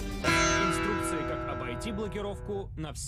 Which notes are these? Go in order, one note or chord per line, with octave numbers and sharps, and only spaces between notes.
B2 E3 E4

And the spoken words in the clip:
Инструкции, как обойти блокировку, на все